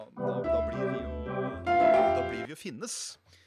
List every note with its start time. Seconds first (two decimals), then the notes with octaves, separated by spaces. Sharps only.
0.17 C3 E3 G3 B3
0.44 D2 E4 E5
0.72 C3 G3 C4 G4
0.99 D2
1.26 C3 G3 C4 G4
1.53 F2
1.67 F4 F5
1.80 E3 A3 D4 E4 E5
1.93 G4 G5
2.07 F2